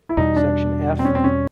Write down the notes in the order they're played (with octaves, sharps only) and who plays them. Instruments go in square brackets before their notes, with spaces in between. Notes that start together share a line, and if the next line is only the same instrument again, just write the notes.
[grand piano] E4
[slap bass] E2 B2 G3 [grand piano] D#4
[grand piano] D4
C4
C#4
C4
C#4